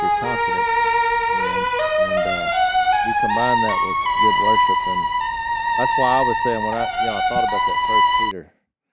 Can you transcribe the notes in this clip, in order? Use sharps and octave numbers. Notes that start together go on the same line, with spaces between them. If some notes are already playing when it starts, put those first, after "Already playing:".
Already playing: G#4
A#4
B4
D#5
F5
F#5
G#5
A#5
C#6
B5
B5
B5
A#5
F#5
B5
B5